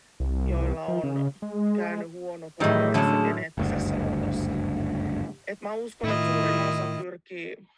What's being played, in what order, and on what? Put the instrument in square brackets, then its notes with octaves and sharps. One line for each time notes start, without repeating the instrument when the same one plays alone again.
[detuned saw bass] C2
F3
C#3
G#3
[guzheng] A2 F#3 [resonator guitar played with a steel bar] D#3 E3 G3 [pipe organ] A3 G#4 [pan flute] D#5
[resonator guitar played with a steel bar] D3 G#3 C#4 [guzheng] F#3 E4 [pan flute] A5
[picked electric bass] F#1 D2 G2
[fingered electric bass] A2 [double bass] D#3 [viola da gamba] E4 F4 D#5